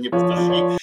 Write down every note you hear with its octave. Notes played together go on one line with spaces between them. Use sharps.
F3 C#5
D5
F3
C#5